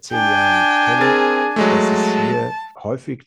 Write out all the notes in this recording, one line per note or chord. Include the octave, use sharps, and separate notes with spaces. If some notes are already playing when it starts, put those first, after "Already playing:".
D4 G5 G#5
C4 G#4 A#4 A6
F#3 G#3 A3 A5